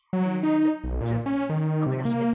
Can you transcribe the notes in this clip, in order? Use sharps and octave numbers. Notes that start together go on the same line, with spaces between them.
F#3
D#4
B1
A#2
C#4
D#3
C3
A#3